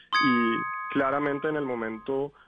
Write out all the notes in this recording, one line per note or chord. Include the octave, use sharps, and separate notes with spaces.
C6 D#6 G#6 C#7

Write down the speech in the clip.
y claramente en el momento